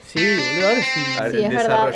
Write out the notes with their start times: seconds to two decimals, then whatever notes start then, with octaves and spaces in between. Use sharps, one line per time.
0.17 A3
0.38 D4
0.60 D4
0.82 C4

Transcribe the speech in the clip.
Sí, boludo, ahora es un. Sí, es verdad.